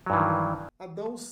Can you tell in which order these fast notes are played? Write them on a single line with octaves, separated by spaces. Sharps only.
F#3 G2 E3 D#3